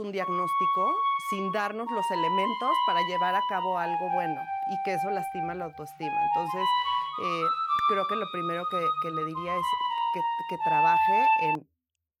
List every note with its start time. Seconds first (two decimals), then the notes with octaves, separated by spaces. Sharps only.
0.20 C#6
1.86 A#5
2.14 B5
2.42 C6
2.70 B5
3.12 B5
3.53 A#5
3.80 G#5
4.08 G5
4.36 G5
6.02 G#5
6.30 A#5
6.48 C6
6.58 B5
6.85 C#6
7.13 D#6
7.22 D6
7.30 D#6
7.41 E6
7.68 D6
8.10 D#6
9.35 C6
9.55 C6
9.62 B5
9.79 B5
9.89 A#5
10.18 A#5
10.59 A5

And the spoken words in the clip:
un diagnóstico sin darnos los elementos para llevar a cabo algo bueno y que eso lastima la autoestima. Entonces, eh, creo que lo primero que, le diría es que, trabaje en,